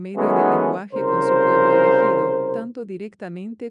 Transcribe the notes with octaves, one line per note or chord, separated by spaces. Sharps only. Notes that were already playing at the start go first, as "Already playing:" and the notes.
D#3 F#3 G#3 A3 B3 C#4
C2 C#3 A#4 C5